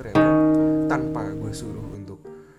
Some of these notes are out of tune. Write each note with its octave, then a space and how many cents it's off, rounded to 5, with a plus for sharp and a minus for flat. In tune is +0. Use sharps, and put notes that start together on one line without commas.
D#3 +0 C#4 +0